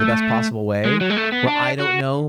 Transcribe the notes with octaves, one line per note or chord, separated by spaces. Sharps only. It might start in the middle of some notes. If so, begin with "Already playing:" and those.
Already playing: A3
G#3
F#3
G#3
A3
B3
D4
F#4